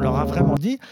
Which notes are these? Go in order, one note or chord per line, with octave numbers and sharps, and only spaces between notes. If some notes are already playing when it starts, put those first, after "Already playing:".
Already playing: D#2 C#3 G#3
C#3 G#3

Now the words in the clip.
leur a vraiment dit,